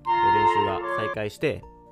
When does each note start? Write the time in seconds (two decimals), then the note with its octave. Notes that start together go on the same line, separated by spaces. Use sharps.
0.05 F4 A#5 C6
0.31 A4
0.57 F4
0.81 C#5 C6 D6